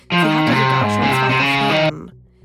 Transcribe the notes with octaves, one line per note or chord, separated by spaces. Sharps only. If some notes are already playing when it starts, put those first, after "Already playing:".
F3
D#3
A#2
C3
G#2
C#3
C3
C3
C#3
D#3